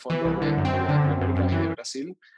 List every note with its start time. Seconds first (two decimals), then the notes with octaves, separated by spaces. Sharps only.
0.10 E3
0.25 C2
0.42 D3
0.58 F#2
0.65 C4
0.73 F#2
0.89 D3
1.04 F#2
1.21 F#2
1.37 F#2
1.52 E3